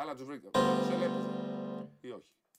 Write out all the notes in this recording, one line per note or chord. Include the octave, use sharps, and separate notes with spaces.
D2 G3 B3 F4 C5 A#5